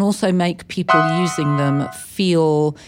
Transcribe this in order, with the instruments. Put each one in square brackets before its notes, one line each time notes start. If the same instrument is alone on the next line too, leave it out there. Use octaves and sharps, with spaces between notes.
[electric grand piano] E5 F#5 C6 D#6 F#6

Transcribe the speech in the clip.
also make people using them feel